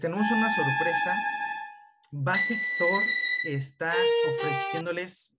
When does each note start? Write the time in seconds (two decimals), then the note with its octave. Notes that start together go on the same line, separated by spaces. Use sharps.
0.19 G#5 A5
2.34 B6
3.91 A#4
4.39 G4